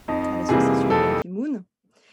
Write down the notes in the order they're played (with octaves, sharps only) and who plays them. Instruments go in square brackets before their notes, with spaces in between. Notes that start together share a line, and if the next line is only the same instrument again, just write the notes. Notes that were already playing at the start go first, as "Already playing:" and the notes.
[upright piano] F2 D#4
C3 E3 G3 A#3 G#4
F2 A4